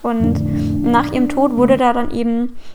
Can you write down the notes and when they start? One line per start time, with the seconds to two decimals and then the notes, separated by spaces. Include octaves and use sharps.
0.20 F2 A2 D3 D4
0.85 D4
1.57 D2 A#3 B3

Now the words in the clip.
Und nach ihrem Tod wurde da dann eben